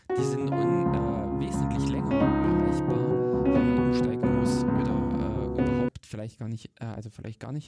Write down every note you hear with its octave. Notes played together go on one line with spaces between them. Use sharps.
F#4
C#3 G#4
C#3
F4
F3
C#2
C#2
C#3
C#2
C#3
C#2
C#4
C#2 D#4
F3
C#3
B2
B2
C#2
C#4
B2 B3
B2
B2
C#2 B3
C#2
C#2
C#2
C#2
B2
C#3 B3